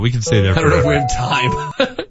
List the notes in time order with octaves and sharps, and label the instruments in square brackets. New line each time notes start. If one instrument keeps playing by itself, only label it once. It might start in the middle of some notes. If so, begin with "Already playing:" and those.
[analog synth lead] E3 [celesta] B4
[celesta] B4
D5
A4
B4
E5
F#5
[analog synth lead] B2 [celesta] B5
[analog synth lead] D3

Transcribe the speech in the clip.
We could stay there. I don't know if we have time.